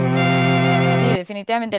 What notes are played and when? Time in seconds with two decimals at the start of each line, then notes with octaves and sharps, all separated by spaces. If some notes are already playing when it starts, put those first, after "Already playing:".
Already playing: C3 F3 C4
0.13 F5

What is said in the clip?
Sí, definitivamente.